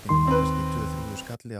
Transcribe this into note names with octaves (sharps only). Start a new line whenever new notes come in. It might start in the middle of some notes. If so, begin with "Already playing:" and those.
D#2 D#3 C6
C4 B4